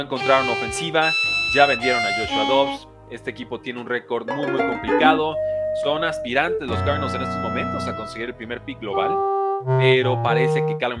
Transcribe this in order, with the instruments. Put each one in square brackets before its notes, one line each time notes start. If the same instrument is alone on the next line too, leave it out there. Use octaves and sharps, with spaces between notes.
[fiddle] G4
E6
F5
C#4
[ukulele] C#5 B5
F4 G4 C#5
C#4 A#4 F5
D#4 F5
D4 G#4 A4 B4
C#4 D4 E4
[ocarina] D#5
A4
[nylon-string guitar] F#2 B2 [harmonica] E5
[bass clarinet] G4
C3
A#2
D#3